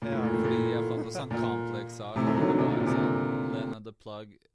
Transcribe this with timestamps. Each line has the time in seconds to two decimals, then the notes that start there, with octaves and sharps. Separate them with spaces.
0.02 A#2
0.12 A2
0.23 A#2
0.33 A2
0.44 A#2
1.31 A#2
2.16 A2 C3
2.26 C3 D#3
2.37 D3 F#3
2.48 D3 F#3
2.58 C3 D#3
2.69 A#2 D3
2.80 A#2 D3
2.87 C3
2.91 A#2